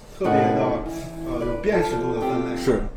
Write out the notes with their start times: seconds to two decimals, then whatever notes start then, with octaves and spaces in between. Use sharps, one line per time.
0.24 D#2 A2 D#3 G#3 C#4 F#5
0.86 E3
1.41 B4 D5
1.72 F3 A4
2.21 C4 F4 G4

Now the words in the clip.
特别的呃有辨识度的分类。是，